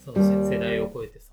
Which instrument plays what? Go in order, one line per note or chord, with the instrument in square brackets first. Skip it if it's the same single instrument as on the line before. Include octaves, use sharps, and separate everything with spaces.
[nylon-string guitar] D#2 G3